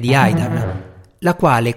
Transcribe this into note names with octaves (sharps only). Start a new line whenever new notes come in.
B2
F#3
E3
B2
E3
A2
F#2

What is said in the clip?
di Aidan, la quale,